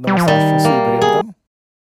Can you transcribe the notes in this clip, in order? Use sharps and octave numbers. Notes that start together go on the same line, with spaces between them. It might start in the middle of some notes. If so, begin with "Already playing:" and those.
G3
F3
D#3 G3
A#3
G#4